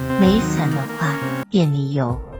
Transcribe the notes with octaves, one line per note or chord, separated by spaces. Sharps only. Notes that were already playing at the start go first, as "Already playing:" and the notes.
Already playing: C3
C4
F#3
D#3
A#3
A#3
A#3
C#4
C3